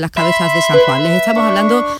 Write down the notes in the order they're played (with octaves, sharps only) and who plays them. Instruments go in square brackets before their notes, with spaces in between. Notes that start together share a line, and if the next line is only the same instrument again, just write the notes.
[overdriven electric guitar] E5 [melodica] B5 C6
[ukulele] B4
[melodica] D4 C#6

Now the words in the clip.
las cabezas de San Juan. Les estamos hablando